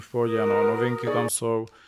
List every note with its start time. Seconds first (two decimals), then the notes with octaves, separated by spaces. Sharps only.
0.23 A#4 D#6
0.46 F#4 B4
1.07 D#4 G#4 D5 C#6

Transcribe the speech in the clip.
v pohodě, no, novinky tam jsou,